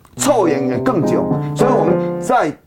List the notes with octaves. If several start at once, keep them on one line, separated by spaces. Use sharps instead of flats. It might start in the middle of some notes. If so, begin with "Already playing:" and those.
B2
B3 D4
C3
F3 G#3 C4 D#4
D3
G#3 B3 D4
F3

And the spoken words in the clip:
臭氧也更久，所以我们在